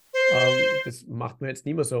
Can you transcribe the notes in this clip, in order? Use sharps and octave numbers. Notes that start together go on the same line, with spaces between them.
C5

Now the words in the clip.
Ähm, das macht man jetzt nicht mehr so.